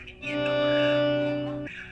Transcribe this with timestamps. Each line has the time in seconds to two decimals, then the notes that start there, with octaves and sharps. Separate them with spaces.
0.25 C3 D4